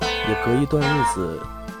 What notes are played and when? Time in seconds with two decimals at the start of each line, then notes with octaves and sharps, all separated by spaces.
0.01 A3 B3
0.81 A#3 C4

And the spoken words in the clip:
也隔一段日子，